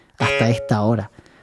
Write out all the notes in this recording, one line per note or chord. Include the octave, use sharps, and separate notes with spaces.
C#3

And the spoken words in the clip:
hasta esta hora,